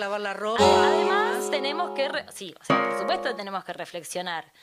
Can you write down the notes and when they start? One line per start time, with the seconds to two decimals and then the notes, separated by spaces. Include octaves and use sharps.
0.58 G#3 C#4 D#4 E4 F#4
2.70 G#3 C4 F4 A#4 C#5 D5